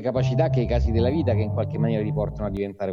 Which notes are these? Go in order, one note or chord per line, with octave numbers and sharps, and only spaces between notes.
C3
C3
C2
F#2
F3
G2
G#2
D3
D#3
D3
G#1
A1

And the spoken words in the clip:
capacità che i casi della vita che in qualche maniera ti portano a diventare